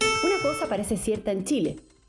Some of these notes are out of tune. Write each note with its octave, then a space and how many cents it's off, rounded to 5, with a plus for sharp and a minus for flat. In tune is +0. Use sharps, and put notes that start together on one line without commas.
A4 +5